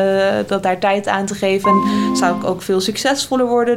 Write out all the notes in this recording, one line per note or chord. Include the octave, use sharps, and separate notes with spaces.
G#3 C4 F4 C6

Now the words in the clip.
dat daar tijd aan te geven. En zou ik ook veel succesvoller worden.